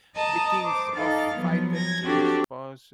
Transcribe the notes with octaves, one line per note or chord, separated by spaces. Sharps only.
D#5 A5 A#5 D#6
C5 D6
D#4 A4 D5 F5
F3 F#3 B3
G#6 A#6
C4 D4 F#4 G4 A4